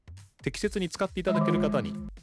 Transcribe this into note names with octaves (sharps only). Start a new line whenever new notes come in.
G#3
D#3
E3
F4
G#3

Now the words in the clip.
適切に使っていただける方に